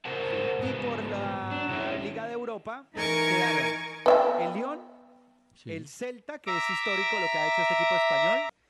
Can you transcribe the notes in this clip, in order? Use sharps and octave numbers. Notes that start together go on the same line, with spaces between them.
G#4 A#4 C5 F#5 A5
G#2 B3
D4
D#3 C#4 E4
E3 D#4 A#4 G#5 C#6 D6
B3 E5 G5
E5 A#5 D6